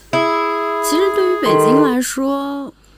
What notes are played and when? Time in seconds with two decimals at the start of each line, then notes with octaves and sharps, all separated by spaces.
0.13 E4 G#4
1.01 G#4
1.46 D#3 G4 A4 C6